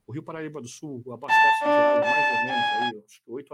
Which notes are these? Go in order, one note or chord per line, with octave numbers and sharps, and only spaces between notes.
A5
D4
A5
G#5